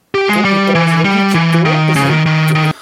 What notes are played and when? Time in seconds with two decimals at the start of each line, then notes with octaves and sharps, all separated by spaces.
0.15 G4
0.29 G#3
0.45 G3
0.75 E3
1.05 G3
1.35 E3
1.65 D#3
1.96 C#3
2.10 D#3
2.26 D#3
2.55 D#3